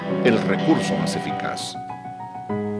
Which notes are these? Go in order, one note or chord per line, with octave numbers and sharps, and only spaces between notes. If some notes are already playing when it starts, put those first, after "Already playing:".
Already playing: F2 E3 G3
G2
F2
G2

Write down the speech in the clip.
el recurso más eficaz.